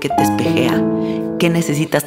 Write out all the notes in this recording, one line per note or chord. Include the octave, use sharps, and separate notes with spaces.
F5
G#2 G#5
E3
A3